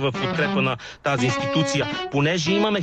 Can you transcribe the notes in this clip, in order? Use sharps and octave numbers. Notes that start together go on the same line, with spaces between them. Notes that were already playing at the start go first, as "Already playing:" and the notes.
G3
F#3
E3
G3
B3
C#4
C#4
D4
F#4
E4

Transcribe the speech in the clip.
в подкрепа на тази институция, понеже имаме